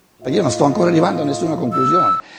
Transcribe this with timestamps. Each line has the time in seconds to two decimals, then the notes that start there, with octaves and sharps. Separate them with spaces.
0.22 A2 F4 D#5
1.72 E6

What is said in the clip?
perché io non sto ancora arrivando a nessuna conclusione,